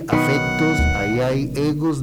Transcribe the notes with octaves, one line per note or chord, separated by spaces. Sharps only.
B1 B2 D#3 F#3 B3 F#5